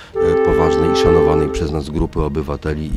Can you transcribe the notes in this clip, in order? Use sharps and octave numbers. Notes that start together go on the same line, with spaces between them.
C4 G4 A4